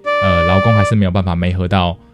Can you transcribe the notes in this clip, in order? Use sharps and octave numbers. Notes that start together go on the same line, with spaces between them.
D5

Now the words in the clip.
呃，劳工还是没有办法没合到